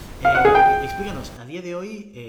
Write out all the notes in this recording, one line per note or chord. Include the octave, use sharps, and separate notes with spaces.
F5
F#5
G#4
G5